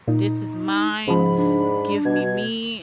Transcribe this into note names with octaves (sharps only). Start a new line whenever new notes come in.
A#2 D#4
G#2 C#3 F3 B5
D4 B5
B2 G#6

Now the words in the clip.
this is mine. Give me me.